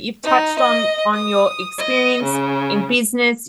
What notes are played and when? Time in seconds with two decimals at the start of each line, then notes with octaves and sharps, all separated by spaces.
0.24 D#4
0.59 D#5
1.13 D#6
1.77 D#5
2.22 C#3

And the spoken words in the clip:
You've touched on on your experience in business.